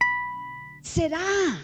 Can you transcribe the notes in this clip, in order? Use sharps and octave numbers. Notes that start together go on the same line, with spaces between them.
B5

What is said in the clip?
Será?